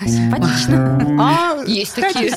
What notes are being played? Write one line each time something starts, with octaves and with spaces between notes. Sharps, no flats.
A#2
B2
C3
C#3
D3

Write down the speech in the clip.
Симпатично. а, Есть кстати, такие.